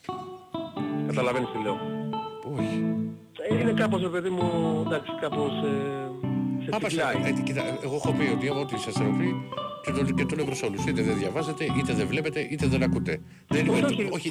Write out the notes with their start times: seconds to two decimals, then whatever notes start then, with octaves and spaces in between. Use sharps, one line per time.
0.09 F#4
0.54 E4
0.76 D3 A3 D4 G4
1.22 B4
1.34 A4
1.44 G4
1.55 A4
1.68 D3 A3 D4 A4
2.13 A4
2.59 A2 E3 A3 E4
3.51 A2 E3 A3 E4
4.41 A2 E3 A3 E4 A4
4.64 F#4
4.86 E4
5.09 E4
5.32 A2 E3 A3 E4 F#4
5.45 G4
5.58 F#4
6.23 C3 G3 D4
7.15 C3 G3 D4 E4
7.60 E4
8.05 C3 G3 D4 E4
8.20 G4
8.27 F#4
8.51 G4
8.73 F#4
8.96 C3 G3 D4 G4
9.26 B4
9.52 C5
9.57 D5
9.87 E2 C3 F#3 D5
10.18 B4
10.43 F#4
10.48 G4
10.78 E2 C3 F#3 A4
11.09 G4
11.39 F#4
11.69 E2 C3 F#3 F#4
12.60 E2 C3 F#3
13.51 C3 F#3 A3 D4 E4
13.74 E4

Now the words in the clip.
Καταλαβαίνεις τι λέω. Όχι. Ε, είναι κάπως ρε παιδί μου, εντάξει, κάπως ε, σε Άπα, τσιγκλάει. ε, κοίτα, εγώ έχω πει ότι άμα ό,τι σας ενοχλεί και το, και το λέω προς όλους. Είτε δεν διαβάζετε, είτε δεν βλέπετε, είτε δεν ακούτε. Δεν Όχι, είμαι, όχι.